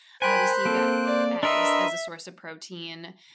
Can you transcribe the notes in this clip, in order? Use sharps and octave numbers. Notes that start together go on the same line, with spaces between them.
A#4 C5 G5 G#5 B5 F#6
A#3 C4 A4
D5
D4 A#4 B4 D#5 E5 C6 E6